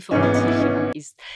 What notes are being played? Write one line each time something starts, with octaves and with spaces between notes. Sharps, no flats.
G#1 G#2 E3 C#4
B3
B3
E4
C#4